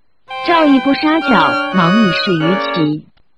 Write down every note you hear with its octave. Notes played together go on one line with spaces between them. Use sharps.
C5 G5
D4 C#5 F6
F#4 D#5 D#6 F#6
A#3 C#4 G#4 C#5 D5